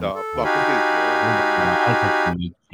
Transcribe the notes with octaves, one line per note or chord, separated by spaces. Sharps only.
A4
D#4 F#4 G4 F5 G#5 B5